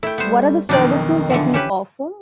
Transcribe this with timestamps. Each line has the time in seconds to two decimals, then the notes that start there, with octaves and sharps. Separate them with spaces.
0.03 A3 E4 G5
0.18 G3 B3 C5
0.69 B1 F2 B2 D#3 D4 D#4 D5
1.30 D3 E3 F3
1.54 C#4 G4 B4 E7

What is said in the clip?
what are the services that we offer?